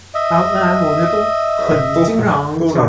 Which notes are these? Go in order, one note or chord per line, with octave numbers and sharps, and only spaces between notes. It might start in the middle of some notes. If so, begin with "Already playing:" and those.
D#5 E5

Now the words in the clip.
还有 NS，我觉得都很都经常都场。